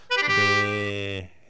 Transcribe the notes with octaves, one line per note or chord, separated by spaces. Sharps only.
B4
G4
D4
G4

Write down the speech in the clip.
de,